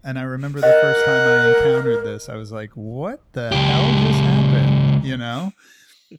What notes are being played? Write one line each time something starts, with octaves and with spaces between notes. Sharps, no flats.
A#4 D#5 F#5
C#2 G4